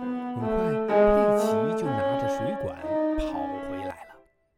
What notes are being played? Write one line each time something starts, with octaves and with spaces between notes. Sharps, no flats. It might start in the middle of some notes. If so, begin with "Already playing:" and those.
Already playing: B3
A3
G#3
A3
C#4
D#4
C#4